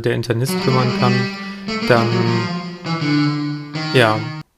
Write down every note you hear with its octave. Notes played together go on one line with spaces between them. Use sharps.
F#3
G3
A3
G#3
G3
G3
A3
A#3
G#3
F#3
F3
E3
D3
D#3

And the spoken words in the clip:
der Internist kümmern kann, dann ja,